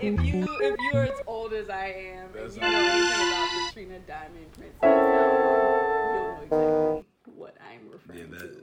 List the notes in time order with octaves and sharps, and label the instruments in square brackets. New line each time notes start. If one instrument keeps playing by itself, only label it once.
[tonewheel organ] G#3
E2
F#3
D#6
G#4
B5
A#2
C#5
[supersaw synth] F4 A5 F#6
B5
[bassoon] C4 [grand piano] C#4 E4 E5 [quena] A4 [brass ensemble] A#4 F#5 A5
[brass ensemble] E2 B3 [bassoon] D#3